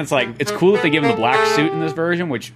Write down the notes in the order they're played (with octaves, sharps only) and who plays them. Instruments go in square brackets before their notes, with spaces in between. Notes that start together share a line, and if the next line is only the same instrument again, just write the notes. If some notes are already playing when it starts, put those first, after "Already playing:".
[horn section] G3
G#3
[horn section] B3 [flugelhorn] A4
[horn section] A#3
[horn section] A3 [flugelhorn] G#4
[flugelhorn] G4